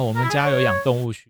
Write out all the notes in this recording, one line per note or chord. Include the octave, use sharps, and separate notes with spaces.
A#4
E4
G#4
D5
C#5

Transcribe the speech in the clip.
我们家有养动物区。